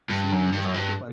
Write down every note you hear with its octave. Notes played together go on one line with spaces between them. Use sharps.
G2
F#2
G2
F#2
G2